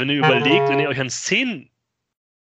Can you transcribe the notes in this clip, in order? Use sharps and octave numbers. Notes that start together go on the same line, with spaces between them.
D#3
C#3
D3
C#3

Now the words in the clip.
wenn ihr überlegt, wenn ihr euch an Szenen,